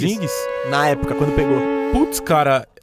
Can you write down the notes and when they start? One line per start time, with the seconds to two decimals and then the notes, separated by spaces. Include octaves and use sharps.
0.17 B4 C#5
0.96 C#4 A4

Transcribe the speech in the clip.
Porzingis? Na época, quando pegou. Putz, cara,